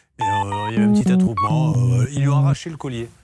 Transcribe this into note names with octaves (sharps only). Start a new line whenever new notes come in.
A5
A#5
G#3
F#3
C#6
D#3
B2
C#3